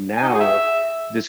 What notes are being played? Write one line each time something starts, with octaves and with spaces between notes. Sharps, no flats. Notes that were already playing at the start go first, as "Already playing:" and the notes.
G#5
D#4
F#4
G#4
E5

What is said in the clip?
now this